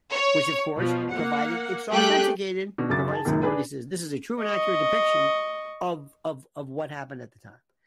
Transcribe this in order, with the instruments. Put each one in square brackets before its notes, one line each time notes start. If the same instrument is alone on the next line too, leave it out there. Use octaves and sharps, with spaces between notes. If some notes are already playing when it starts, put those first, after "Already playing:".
[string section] C#5
B2 F3
A#3 F#5
G3 A3 G4 G#4 G5 F#6
[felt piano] B2 D4 F#4
F#2 C#3 F#4 D6 A6
G#4 A5
C#2 F#2 A#2 D#3
D4 G#4 B4
[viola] D#5 C#6